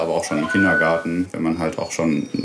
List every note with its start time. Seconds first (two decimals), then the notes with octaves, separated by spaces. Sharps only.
0.24 F#5
0.30 F6
0.36 E5
0.42 C6
0.47 F#6